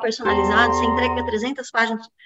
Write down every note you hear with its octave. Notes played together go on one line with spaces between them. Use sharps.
E2 G4 A4 C5 A#5 C6